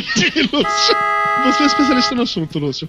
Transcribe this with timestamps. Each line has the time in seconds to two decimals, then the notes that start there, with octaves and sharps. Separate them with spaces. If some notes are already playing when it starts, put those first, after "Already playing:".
0.64 G#4 E5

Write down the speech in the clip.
Lúcio, você é especialista no assunto, Lúcio.